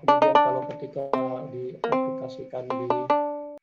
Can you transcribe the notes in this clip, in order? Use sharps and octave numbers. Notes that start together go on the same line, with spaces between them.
D4
D#4
D4
C4
A#3
C4
C4
D4
D4